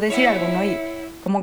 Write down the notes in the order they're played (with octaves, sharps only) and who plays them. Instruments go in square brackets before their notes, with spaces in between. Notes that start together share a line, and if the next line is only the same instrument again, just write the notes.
[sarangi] E4 [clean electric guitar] C#5 E5 F#5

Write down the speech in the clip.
decir algo, ¿no? Y como